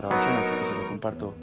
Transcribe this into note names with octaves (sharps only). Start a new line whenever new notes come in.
F#3 B3 D#4 A#4 C#5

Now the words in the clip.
grabación, así que se lo comparto